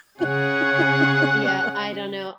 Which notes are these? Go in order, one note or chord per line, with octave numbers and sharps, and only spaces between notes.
C#3 G#4 C#5 F#5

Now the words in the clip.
Yeah i don't know.